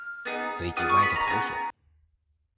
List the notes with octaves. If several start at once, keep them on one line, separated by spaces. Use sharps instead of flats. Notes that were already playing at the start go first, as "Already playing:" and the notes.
Already playing: F6
B3 D#4 G#4
B3 F4 G#4 D#6
C#6
B5
A#5
F4 G#4
B3